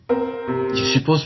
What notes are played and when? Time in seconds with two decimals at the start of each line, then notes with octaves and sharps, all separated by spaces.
0.09 C4 A#4
0.48 C3